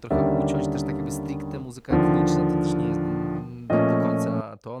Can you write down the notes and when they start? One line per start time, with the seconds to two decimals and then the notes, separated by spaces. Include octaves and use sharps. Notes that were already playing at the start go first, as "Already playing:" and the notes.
0.10 D#2 D3 G3 A#3 C#4 D5 E5
1.90 D#2 D3 F3
3.70 A#2 F3 A3 C#4 D#5